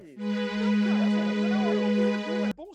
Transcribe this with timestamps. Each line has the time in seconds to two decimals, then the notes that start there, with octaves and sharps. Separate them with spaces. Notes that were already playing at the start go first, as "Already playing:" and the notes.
0.15 G#3 B4